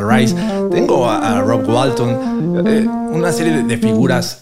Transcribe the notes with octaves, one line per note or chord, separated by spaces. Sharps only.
A3
F3
A3
G3
F3
F3
D#4
D4
A#3
C4
C4
D4
A#3
C4
A#3
D#3
F3
A3
A#3
A3
F3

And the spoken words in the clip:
Rice, tengo a, Rob Walton. una serie de, figuras